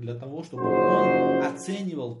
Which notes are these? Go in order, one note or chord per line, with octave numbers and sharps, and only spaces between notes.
F#1 C#3 F3 D#4 F#4 C5